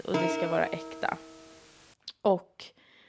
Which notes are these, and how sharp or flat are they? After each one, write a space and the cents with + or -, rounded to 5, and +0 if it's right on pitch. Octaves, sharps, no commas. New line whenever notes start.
E4 -30 A#4 +0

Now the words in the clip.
och det ska vara äkta. Och